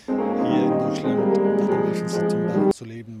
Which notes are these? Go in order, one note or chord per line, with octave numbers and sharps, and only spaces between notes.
G#3 C4
A#3 C#4
A#3 C#4
C4 D#4
D#3 G3
C4 D#4
G#3 C4
G3 A#3
A#3
G#3
G3
F3 G#3
F3 G#3
F3
D#3 G3